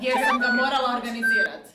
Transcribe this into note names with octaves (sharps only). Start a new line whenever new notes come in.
B5
G5
A5
D6
F#6
G6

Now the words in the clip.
jer sam ga morala organizirati.